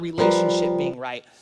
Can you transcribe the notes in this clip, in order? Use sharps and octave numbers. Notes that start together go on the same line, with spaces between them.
F3 G3 A#4 B4